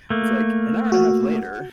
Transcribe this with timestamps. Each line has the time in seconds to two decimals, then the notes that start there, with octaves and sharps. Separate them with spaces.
0.10 A3 A#3
0.92 F#4